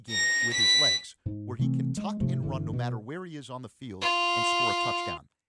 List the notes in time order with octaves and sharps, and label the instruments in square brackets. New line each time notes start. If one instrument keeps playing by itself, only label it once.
[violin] A#6
B6
[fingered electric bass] G#2
C3 E3 A3 C4
G#3
G#2 C3 F3 A3
G1 D3 E3
B2
[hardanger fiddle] F4